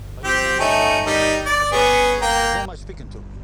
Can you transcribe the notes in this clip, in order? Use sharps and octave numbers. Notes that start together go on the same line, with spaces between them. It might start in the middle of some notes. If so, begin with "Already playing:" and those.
C4 G4
A3 C#4 D#4
D#3 G3 D#4
D5
B3 C#4 G#4
A#3 G5 A#5